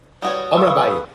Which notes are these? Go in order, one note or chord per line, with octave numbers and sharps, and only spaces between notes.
G3 F#4 B4 C#5 D#6
B4 F5 C#6 E6